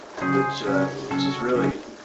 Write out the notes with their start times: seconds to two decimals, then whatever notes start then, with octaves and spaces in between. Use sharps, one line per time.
0.21 C#3 F#3 C#4 G#4 C5
0.67 C#3 F#3 C#4
1.11 C#3 F#3 C#4 F#4 A4
1.55 C#3 F#3 C#4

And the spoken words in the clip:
which uh, which is really,